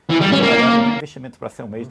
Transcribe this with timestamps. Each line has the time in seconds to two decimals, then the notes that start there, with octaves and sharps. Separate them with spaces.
0.11 E3
0.21 G3
0.32 C#4
0.43 A#3